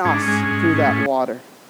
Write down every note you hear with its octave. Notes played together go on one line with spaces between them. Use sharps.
G#2 C#4
D4
C#4
G#3
G#2
A2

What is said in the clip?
us through that water.